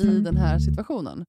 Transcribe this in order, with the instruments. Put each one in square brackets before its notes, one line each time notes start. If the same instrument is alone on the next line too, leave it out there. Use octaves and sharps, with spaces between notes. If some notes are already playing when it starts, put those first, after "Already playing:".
[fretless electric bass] G#3
D2